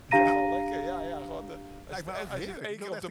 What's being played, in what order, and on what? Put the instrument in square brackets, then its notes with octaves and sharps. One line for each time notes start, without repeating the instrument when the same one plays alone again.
[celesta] D4 G4 F5 A#5 A#6 D#7